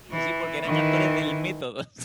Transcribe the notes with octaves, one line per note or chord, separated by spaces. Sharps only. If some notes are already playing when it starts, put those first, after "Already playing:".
E3
D#3 E3